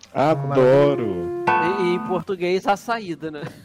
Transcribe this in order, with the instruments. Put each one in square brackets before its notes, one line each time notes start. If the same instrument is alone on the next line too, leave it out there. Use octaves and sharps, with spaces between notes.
[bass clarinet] C#3
F4
[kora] A3 B3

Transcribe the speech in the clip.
Adoro. E, em português, a saída, né?